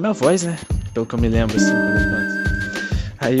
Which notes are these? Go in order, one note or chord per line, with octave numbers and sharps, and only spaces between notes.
G3 D4 D#4 G6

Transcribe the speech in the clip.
minha voz, né? Pelo que eu me lembro, assim, quando eu canto. Aí